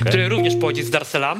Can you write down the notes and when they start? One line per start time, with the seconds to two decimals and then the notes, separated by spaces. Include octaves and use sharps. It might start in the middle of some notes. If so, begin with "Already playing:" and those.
Already playing: A#2
0.38 F4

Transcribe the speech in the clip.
który również pochodzi z Dar.